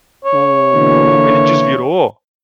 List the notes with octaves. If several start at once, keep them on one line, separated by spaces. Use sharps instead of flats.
C#5
D3 E3 A#3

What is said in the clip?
o. Ele desvirou